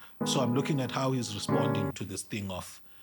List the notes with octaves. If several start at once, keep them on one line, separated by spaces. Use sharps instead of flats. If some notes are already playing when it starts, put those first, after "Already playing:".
D#3 G#3 B3
D3 G3 A#3 C#4